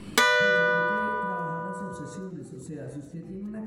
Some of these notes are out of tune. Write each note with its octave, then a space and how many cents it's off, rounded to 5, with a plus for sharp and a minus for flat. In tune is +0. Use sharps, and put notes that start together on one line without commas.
B4 +0 D5 +40